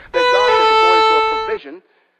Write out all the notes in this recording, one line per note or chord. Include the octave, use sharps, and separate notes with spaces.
B4
A4